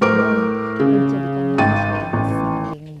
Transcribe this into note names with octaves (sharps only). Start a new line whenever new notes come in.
A2 A#4 C5 D6 D7
C#3
G#1 G5 A6 D#7
A1